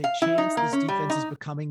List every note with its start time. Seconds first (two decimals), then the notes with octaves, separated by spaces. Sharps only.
0.04 F5
0.22 E4
0.38 D#4
0.57 A#3
0.73 C#4
0.88 G3
1.10 D#4